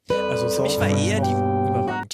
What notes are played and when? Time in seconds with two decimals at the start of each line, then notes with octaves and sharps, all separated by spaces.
0.10 F2 G3 B4
0.78 G2 B2
1.22 D#2 G4 G5
1.88 F#4 F#5 A#5